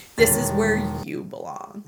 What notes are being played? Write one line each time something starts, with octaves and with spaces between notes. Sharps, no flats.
E1 D#3 G#3 C#5 A6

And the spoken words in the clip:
This is where you belong.